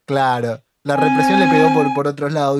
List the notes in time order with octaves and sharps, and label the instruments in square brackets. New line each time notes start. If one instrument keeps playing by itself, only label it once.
[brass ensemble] C4 [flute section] G#5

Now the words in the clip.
Claro, la represión le pegó por, por otros lados.